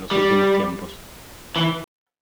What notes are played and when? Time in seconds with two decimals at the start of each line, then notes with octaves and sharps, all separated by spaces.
0.11 G3
1.56 E3